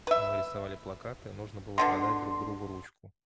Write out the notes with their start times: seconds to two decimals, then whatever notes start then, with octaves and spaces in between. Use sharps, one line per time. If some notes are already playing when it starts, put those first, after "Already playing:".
0.07 B4 E5
1.78 B2 D3 D#3 C6